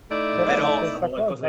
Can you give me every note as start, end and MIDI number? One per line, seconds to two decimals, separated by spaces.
0.10 1.01 57
0.10 1.01 63
0.10 1.01 64
0.10 1.01 74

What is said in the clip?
Però è la Però stessa qualcosa cosa-